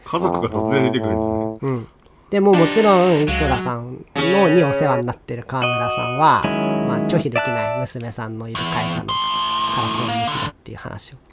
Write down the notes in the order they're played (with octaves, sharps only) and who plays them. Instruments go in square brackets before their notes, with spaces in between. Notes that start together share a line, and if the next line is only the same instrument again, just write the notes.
[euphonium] F2
A2
A2
[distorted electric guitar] F3 D#4 [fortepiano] D4 G4
[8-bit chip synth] C#2 F5 [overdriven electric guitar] F#3 [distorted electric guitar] G#3
[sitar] C#3 C#4
[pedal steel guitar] F#4 D#5
D#3 F#3 G#3 C#4 E4
D5 E5 A5 F#6
[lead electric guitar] E2
A2 C6
A#3
C#2 D3